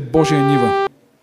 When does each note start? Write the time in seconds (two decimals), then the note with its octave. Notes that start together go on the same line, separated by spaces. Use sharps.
0.18 G4